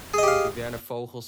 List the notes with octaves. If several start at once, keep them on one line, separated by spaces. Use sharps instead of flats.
G4 G#4 D#5 F5